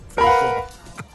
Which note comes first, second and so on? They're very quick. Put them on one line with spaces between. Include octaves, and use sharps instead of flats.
A#4 B5 F5 F#5 B4